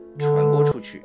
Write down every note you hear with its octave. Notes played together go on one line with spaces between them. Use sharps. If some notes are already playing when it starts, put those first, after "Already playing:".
D3